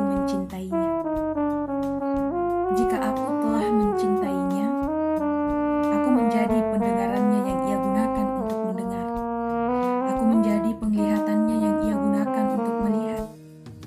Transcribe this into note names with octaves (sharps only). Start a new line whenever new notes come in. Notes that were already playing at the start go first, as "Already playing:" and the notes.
Already playing: C#4
E4
D#4
D4
C#4
C#4
F4
F#4
C4
D4
G#4
F#4
C#4
D#4
D4
A#3
A3
A#3
B3
C4
A3
A#3
B3
C4
E4
D#4
D#4
C#4
C4
A#3
A3